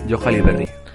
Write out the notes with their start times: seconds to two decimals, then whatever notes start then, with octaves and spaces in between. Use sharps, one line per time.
0.22 C#2 C#3 F3 C5